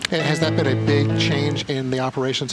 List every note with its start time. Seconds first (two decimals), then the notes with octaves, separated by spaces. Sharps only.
0.20 E3 E5
0.42 A2
0.64 A2
0.87 A2
1.09 E3
1.31 A2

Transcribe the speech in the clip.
And Has that been a big change in the operations?